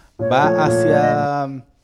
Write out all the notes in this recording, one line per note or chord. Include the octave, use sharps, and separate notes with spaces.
A#2 C#5
C5
F3 A3 C#5
A#2 C#5
F3 A3
D#5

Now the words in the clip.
va hacia